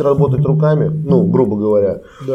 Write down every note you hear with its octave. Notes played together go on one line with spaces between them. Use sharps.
D#3
C3
D3
D#3
F3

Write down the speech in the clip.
работать руками, ну, грубо говоря, да.